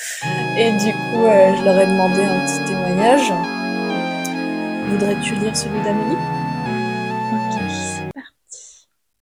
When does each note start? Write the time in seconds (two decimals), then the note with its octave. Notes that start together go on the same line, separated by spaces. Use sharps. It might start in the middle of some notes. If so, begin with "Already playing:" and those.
0.22 C3 D#3 F#3 G#5
1.14 C#3 F#3 A#3 C#4 A5
1.60 G#5
2.06 D3 F#3 A#3 C#4
2.97 F#3 A#3 C#4 E4 G#4 A5
3.44 G#5
3.89 F3 A3 C4 D#4 G5
4.35 G#5
4.81 E2 C3 D#3 G3 A#3
5.73 D#2 C#3 E3 G#3 B3 A5
6.64 B2 F#3 A3 G#5
7.10 A5
7.56 F#2 D#3 F#3 G#5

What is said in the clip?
Et du coup, euh, je leur ai demandé un petit témoignage. Voudrais-tu lire celui d'Amélie? Ok, c'est parti.